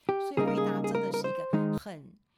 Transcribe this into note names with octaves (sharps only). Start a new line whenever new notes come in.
G4
C#3 G3 A#3 D#4 G#4
A#4
G#4
G#4
A#4
A#4
C5
D#3 G#3 D#4